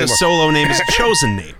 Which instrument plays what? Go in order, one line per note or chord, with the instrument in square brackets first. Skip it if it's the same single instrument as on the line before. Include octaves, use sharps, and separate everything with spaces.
[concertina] A#5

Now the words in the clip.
anymore. solo name is a chosen name.